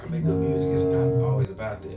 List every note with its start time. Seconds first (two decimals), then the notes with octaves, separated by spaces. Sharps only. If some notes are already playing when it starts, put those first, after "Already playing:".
0.09 E3
0.21 F#2 D#3
0.47 D3
0.72 C#3
0.98 C3
1.11 B2
1.24 C3